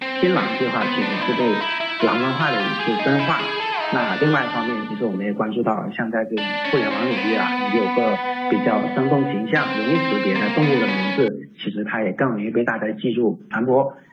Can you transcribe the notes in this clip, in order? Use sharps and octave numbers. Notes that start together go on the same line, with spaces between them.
C4
B3
C4
B3
D4
D#4
E4
D#4
E4
E4
F4
E4
F4
G4
G#4
D#4
E4
G#4
A4
D#4
D4
D4
C#4
C4
A#3
B3
C4
C4
A#3
B3
C#4